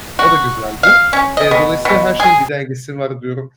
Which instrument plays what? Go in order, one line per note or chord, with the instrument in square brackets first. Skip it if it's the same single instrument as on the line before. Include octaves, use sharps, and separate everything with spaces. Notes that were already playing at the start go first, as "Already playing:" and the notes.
[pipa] F#4
F5
C#4
D#5
B2
B2
G#4